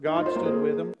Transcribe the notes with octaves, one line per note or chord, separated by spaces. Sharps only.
D#4
F4
C5
A#3
G#4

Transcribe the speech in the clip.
God stood with him.